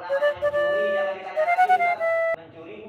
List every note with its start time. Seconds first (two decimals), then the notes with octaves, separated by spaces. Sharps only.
0.10 C#5
0.21 D5
0.42 D5
0.52 D5
1.36 D#5
1.46 F5
1.57 F#5
1.68 F#5
1.78 F5
1.99 E5